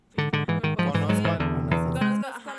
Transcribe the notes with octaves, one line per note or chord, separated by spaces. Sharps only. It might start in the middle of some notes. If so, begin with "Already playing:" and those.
G#2 D3
G#2 D3
G#2 E3
G#2 D#3
G#2 F3
G#2 E3
G#2 F#3
G#2 E3
E2 D3
C3
E2
C3
G#3